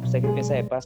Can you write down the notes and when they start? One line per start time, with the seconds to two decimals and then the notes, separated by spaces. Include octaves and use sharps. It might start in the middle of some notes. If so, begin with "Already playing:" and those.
Already playing: B1
0.24 G#3 G#4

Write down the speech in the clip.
¿Usted qué piensa de Paz?